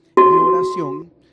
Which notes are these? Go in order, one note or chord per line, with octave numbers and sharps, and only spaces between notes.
F#4